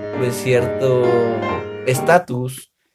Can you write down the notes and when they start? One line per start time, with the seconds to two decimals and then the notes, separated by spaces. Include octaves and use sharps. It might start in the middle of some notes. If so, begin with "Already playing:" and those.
Already playing: G#2 D#4
0.13 G3 A#3 D4
0.59 G#2 D#4
1.03 G3 A#3 F4
1.42 C5
1.49 G#2 A#4
1.94 D#3 G3 A#3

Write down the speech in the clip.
eh, cierto estatus.